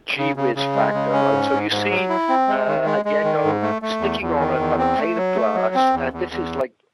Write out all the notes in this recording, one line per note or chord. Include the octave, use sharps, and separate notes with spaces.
C#3
C#3
C#3
G#3
C#3
C#4
G#2
G#2
G#2
F#3
E4
C4
G#3
D#3
G#3
G#3
D#3
G#2
A3
A3
E2
E2
D#3
E2
C4
A3
F#3
A3
F#3
C4
E2
E2
E2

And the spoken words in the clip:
gee whiz factor, right? So you see uh, a gecko sticking on a, on a pane of glass, and this is like